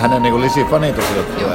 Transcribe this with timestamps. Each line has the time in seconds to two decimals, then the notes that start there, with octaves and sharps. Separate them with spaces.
0.01 A#5
0.19 A#5
0.38 A#5
0.68 C5
0.74 D5
0.86 C5
0.99 G#4
1.09 G#4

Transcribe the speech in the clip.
hänen niinku Lisi-fanitusjuttua,